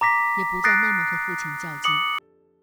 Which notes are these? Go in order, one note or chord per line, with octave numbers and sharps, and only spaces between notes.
A#5 D6 A#6 B6
D#6 F#6 A6 A#6 C7 D7
D6 D#6 C#7 F#7